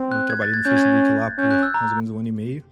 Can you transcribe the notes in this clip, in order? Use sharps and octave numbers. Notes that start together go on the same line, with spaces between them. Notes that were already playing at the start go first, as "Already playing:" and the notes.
Already playing: C4
F#6
G#6
A6
G#6
C#4 G6
G#6
C#4 G6
F#6
E6
A#5